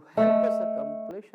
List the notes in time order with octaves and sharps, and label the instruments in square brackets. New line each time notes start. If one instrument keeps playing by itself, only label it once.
[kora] A3 [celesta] D#5